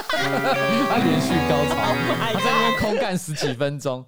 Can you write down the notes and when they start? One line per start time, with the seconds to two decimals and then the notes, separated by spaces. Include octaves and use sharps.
0.16 C#3 G4 F5
0.55 C#3 G4 C#5 G5
0.95 C2 A2 B3
1.30 E2 D3 B3 C#4
1.82 B2 G#4 G6
2.40 D#3 C5 B6